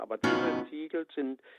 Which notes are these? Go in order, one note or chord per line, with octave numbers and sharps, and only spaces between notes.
B3 C#4 D#4 F4 F#4